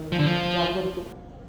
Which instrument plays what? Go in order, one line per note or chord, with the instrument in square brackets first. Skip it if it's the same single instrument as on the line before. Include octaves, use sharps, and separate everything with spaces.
[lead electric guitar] F3
D3
F3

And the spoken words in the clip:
جانور کو،